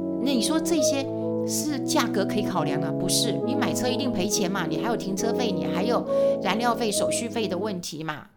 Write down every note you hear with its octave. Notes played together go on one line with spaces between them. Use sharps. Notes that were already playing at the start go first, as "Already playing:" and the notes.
Already playing: F#2 D#3 F#3 C#4 E4
A2 E3 A3 D#5
B4
B2 F#3 B3 E4
C#3 E3 G#3 F#4
A2 G#3 B3 E4 G#4
A4
E2 D#3 F#3 C#4 E4 G#4
G#4
F#2 D#3 F#3 B3 D#4 G#4
E2 B2 A3 C#4 C#5
G#2 E3 B3 E4 D#5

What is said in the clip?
那你说这些。是价格可以考量的，不是？你买车一定赔钱嘛？你还有停车费，你还有燃料费、手续费的问题嘛？